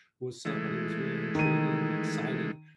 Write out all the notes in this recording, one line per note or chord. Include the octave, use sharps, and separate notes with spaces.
E3 G#3 A3
D#3 D#7